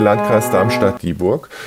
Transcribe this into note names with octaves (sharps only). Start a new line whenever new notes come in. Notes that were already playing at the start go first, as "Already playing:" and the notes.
Already playing: G#4
G#3
B2
B2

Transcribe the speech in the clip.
Landkreis Darmstadt-Dieburg.